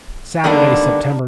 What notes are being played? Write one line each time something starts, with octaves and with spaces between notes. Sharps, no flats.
D3 D#3 G3 A#3 B3 D4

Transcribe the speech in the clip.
Saturday, September